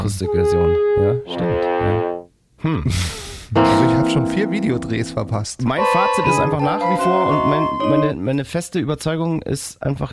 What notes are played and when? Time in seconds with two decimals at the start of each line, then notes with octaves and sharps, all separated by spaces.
0.25 G#4
1.27 F2
3.56 E3 A#3 C4
5.78 B4 C5 D5 A5 C#6
6.24 C#3 D4 G#4 B5 D#7
6.59 D4 B4 G5 A5
6.81 C5 F5 B5
6.99 C#4 F#4 C5 E5 F#5 C6
7.30 D#5 A#5 C#6
7.80 D#4 C#5 D#5